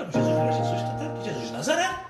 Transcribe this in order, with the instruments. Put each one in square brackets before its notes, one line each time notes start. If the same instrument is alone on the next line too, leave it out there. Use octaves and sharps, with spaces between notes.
[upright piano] A#2 A#3 D#4 [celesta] C5
[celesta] D#5
G5
G5
F5
G5
C6